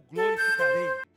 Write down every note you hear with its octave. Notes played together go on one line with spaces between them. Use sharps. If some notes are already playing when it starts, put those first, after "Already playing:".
A4
G6
C5